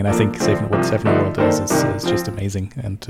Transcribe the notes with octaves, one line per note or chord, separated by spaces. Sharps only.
F3 A#3 D4 A4 D5
D3 F3 A3 C4
C2 C3 F3
D3 F3 A3 D#4
D#3 A#3 D4 A4 C5
C2 C3 D#3 G3
F3 C4 F4